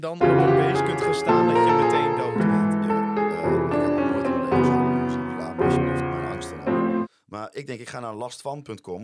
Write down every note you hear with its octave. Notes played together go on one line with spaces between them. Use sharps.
F2 C#3 E3 F4
F#4
G4
G#4
G#4
A#2 F3 A4
A#4
A4
G#4
A4
G#2 E3
A4
G#4
F2 C3 E3
D4
C#4
C4
F#2 C#3 E3 B3
E2 C#3 F3
A2 F3 C4